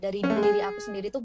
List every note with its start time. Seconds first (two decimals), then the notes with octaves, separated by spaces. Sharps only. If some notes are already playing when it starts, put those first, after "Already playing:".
0.23 C#4
0.30 A3
0.36 G#3
0.43 G#4